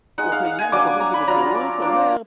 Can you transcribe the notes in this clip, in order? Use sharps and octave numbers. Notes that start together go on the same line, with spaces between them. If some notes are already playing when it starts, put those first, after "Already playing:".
G#3 D#4 F#5
F5
F#5
G#5
F#3 A#3 D4 D6
D6
A#5
B5
F#3 D4 F4 A#5
D6
A#3 D4 F4 D6